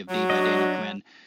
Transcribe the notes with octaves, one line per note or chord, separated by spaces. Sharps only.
F#3 F#4
D4 D#5